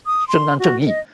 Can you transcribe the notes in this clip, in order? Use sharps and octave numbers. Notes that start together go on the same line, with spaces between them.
D#6
C6
F#4
D#5